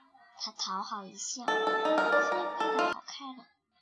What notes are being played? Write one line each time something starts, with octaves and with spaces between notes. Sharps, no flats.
A4
A4
D#4
A#4
D5
A#5
A4
F4